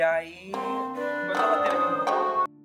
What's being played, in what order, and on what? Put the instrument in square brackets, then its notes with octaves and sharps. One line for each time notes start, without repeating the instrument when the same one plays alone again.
[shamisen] A#3 [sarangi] C4 [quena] C6
[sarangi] D4 [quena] B4
[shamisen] D#3 C4 F#4 [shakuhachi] D#6 [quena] E6
[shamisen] E3 C#4 [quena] C5
[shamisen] G#3 A3 G5 [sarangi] F#4 [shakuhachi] C#6